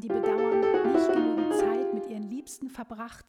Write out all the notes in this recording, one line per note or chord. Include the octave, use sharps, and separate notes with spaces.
F4 G4
G4 A4
G4 A4
G4 A4
G4 A4
F#4 G#4
F4 G4
E4 F#4
F#4
D#4 F4
D#4 F4
G#4
F4 G4